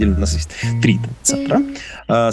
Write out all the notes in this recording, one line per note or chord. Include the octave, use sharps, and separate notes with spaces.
D#2
A#2
C#4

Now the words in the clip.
деле у нас есть три центра, э,